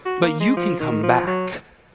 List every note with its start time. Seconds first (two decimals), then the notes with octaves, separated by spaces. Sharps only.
0.05 F#4
0.23 A#3
0.40 G#3
0.57 F3
0.80 D#3
1.03 F3
1.27 F#3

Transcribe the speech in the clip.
but you can come back.